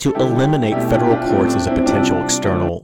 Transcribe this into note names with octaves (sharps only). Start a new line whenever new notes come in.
A4
D3 G3 E4 G4
B2 A3 E4 G4
D4 F4
G4
D4 F4
A2 F3 A3 C4
C4
D4
C4 E4
C3 G3 D4 F4
D3 F3 A3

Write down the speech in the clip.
to eliminate federal courts as a potential external